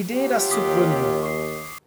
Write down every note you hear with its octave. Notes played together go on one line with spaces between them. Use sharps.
F#3 F4 G4
D#2 D6 D#6 B6
C#6 C7